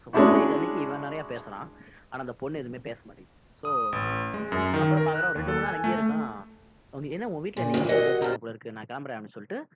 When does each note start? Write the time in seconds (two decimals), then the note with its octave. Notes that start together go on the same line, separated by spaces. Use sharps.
0.13 G#3 C#4 D4 E4 F#4
3.65 D#6
3.92 A1
4.34 G#3
4.52 F#2
4.74 D#3
4.97 A#4
5.15 F#6
5.35 D#2
5.48 A4
5.66 G#5
5.84 A3
7.57 A#2
7.74 A2 E3
7.89 F#4 G4 A#4 D#5 F#5
8.22 C5 A5 A#5 F6